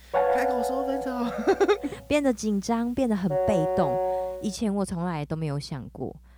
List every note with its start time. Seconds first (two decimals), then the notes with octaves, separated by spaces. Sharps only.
0.14 B4 C#5 F5 F#5 G#5 A5
3.30 F#3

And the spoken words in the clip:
开口说分手，变得紧张，变得很被动。以前我从来都没有想过，